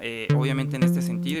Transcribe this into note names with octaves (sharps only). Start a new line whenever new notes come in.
D3
F3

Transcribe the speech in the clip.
eh, obviamente en este sentido,